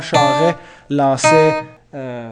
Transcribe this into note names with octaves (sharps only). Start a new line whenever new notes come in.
D4
D#4